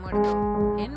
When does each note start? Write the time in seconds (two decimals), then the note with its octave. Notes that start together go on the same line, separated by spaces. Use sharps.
0.12 G#3
0.55 G#3